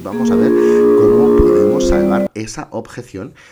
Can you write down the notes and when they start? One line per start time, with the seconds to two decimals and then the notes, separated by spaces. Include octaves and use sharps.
0.13 A#3 G#4
0.28 A#4
0.36 D4 F4
0.43 G#4
0.57 A#3 G#4
0.80 D4 F4
1.03 A#3
1.24 D4 F4
1.47 G3 C5
1.70 C4 F4
1.92 G3 D5